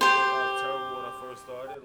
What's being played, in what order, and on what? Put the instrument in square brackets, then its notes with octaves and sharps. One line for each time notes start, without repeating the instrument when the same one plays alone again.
[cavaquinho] G4 C5